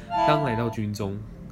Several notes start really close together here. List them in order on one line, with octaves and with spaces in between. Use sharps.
F5 A5 E4